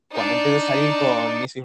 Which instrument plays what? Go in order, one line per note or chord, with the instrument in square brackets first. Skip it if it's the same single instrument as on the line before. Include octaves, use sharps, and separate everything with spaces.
[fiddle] D4 D#4